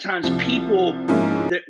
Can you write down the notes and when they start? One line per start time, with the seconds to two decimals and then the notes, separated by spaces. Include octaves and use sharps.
0.23 C2 C3 F3
1.08 G#2 F3 A#3 C#4 E4